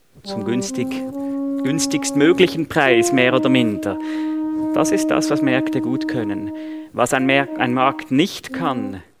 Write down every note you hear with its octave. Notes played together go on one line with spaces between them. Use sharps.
G3
C4
C#4
F4
D#4
D#4
F4
D#4
D#4
C4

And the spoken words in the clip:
zum günstig, günstigstmöglichen Preis, mehr oder minder. Das ist das, was Märkte gut können. Was ein Markt nicht kann,